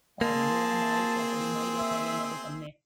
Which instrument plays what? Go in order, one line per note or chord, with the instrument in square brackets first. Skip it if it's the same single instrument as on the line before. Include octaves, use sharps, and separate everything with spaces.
[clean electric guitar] A#3 [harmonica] C4 G#4 C6 [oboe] A5
[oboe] E5